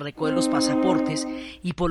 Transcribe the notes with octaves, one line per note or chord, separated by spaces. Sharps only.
C4 D#4